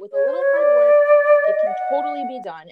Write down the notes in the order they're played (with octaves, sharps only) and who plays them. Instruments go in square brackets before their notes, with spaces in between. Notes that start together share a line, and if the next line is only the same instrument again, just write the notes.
[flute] C#5
C5
C#5
D5
D#5
F#5